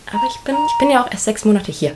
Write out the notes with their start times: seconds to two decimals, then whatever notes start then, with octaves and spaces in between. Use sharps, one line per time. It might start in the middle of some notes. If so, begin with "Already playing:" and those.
0.15 A#5
0.53 A#5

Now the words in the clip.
Aber ich bin, ich bin ja auch erst sechs Monate hier.